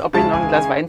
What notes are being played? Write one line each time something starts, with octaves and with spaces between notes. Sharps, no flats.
C#3 G#3 C#4 E4 A5
G#5
G#5